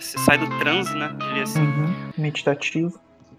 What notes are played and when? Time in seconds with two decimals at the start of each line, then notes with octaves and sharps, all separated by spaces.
0.16 C3 C5
0.34 A4
0.40 A3
0.51 C5
0.63 C3
0.68 F#5
0.85 C#2 E5
1.09 C#2
1.21 D#5
1.32 A3
1.55 C#3 C#5
1.79 C#2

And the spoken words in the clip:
Você sai do transe, né? Diria assim. Uhum. Meditativo.